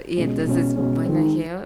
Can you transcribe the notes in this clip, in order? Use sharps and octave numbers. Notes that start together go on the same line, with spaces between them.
B2 G#3 C#4
B2 G#3 C#4
B2 G#3 C#4
D#3 G#3 C4